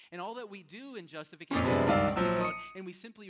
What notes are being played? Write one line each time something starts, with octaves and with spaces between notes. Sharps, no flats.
F2 A#2 C#4
F#2 C3 F3 G#3 B3 D4
C#2 G2 D#3 D5 F5 E6
A#1 F3 F#3 E6
D#6 C#7